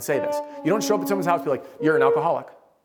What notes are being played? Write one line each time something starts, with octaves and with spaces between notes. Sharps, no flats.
D4
C#4
A#4